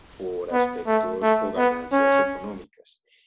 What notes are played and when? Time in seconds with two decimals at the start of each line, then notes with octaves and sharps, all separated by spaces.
0.52 B3
0.87 A3
1.22 A3
1.57 B3
1.92 C#4